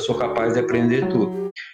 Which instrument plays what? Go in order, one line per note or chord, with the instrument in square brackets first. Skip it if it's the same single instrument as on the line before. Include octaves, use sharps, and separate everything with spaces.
[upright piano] D2 [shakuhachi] F#4
[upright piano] E3
E4
F#3
[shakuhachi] G4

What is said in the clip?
sou capaz de aprender tudo.